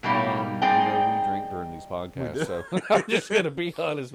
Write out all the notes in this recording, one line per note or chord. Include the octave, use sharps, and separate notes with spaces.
B2 G3 A#3 D#4 G4
G3 C4 D#4 G#4 D5 G5